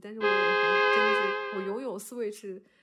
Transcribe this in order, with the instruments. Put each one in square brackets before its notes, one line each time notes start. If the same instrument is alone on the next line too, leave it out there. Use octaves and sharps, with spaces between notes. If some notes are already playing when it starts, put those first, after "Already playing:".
[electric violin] G#4 C5